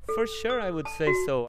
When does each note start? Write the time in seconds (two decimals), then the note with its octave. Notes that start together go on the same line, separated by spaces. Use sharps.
0.09 A4
0.50 D#6
0.85 A5
1.07 F#4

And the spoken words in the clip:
For sure i would say so.